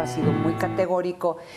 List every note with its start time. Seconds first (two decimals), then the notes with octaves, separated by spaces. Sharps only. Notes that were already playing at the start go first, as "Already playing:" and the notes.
Already playing: B2
0.21 A2 E3 A3